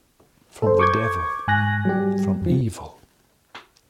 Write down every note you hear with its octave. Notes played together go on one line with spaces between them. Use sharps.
A4 C5
C#6 D6 G6 G#6
G#2 G#5 F#6 A#6
F#3 G3 G4
F2 F3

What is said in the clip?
from the devil, from evil.